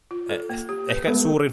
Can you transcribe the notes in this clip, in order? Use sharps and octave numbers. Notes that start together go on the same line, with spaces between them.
F4
A4
A#3
G4
B4
G#3 A3 B3